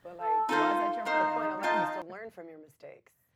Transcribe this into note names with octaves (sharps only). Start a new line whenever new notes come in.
A4
D#4 F4 A4 C5 F5
D#4 C5 F5 C6
D#4
D#4 F4 C5 F5 A5